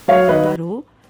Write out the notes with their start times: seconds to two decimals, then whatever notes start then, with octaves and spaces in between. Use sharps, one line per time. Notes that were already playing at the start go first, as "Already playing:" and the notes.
0.08 F#3 C#5 F5
0.28 D#3 B4 D#5